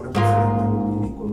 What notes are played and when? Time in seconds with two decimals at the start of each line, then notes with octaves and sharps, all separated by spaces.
0.15 G#2 A#3 F4